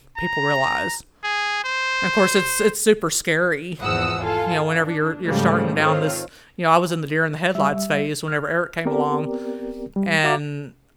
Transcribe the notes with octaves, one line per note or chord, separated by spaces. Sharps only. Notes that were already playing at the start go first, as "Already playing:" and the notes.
A#5
G#4
C5
G#1 E2 F3 F#5 D#6 E6
F4 A4 F5 G#5
D4
G#2 C#3 F3 G3 A3
D#3 C4 F4 A4 C#5
G3 E5
F6
B3 C4 G4 A#4 D5
G3
F#4 E5 F5 A#5 D6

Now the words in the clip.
people realize. And of course, it's, it's super scary. You know, whenever you're, you're starting down this, you know, I was in the deer in the headlights phase whenever Eric came along and